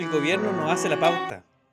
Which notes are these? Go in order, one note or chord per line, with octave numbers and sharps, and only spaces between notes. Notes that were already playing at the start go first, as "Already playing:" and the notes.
Already playing: E3
A2 F#3 B3 F#4
E3 C#4 F#4
F#4